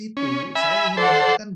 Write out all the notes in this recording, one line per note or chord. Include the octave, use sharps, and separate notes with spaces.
C#4
E5 G#5 B5
A4 C5 D5 F#5